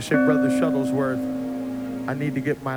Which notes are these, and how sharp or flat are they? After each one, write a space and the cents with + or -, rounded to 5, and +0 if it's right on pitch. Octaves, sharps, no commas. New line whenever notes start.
C4 -10 D5 +0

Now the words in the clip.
say, Brother Shuttlesworth, I need to get my